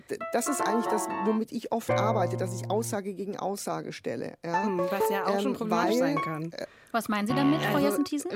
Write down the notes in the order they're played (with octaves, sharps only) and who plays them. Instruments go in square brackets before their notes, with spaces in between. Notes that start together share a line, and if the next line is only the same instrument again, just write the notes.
[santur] E5
F4 C#5 E5
E4 F4 A4 C#5
F#3 A3 A#5 B5
F3 A5 A#5 C#6
G5 C6
[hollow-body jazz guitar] A#2 C5 D5 F#5
[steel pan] A5
C#5
A4
E4
C#6
[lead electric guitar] D2 [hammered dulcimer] F#4